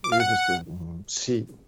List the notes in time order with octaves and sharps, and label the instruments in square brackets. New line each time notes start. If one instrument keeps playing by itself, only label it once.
[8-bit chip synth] D6
F5
F#5